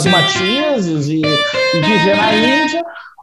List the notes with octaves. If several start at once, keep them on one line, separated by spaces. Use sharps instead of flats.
G4
F4
D5
C5
D#4
D#4
F4
D#4
D#4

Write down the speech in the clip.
sim. matizes e, e viver na Índia.